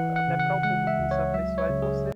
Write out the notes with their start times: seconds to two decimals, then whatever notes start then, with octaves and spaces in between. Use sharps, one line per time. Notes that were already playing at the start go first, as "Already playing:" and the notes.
Already playing: E3 F#5
0.16 F#5
0.28 C#3
0.40 F#5
0.63 G#3 F#5
0.87 E5
0.99 C#2
1.11 C#5
1.34 F#3 E5
1.58 C#5
1.69 C#3
1.82 G#4